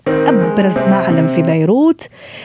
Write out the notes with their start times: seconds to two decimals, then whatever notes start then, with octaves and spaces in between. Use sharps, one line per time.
0.06 D#3 C4
0.41 G#3
0.76 C3 C4
1.10 C3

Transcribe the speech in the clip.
أبرز معلم في بيروت؟